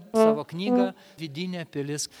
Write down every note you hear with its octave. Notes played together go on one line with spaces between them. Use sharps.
A3
B3